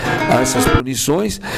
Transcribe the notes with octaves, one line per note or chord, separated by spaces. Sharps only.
D3 E3 F3 A#3 B3
G#3 D#4
C3 G#3
B3 C4 F4 G#4
F3 G3 D4 E4 A#4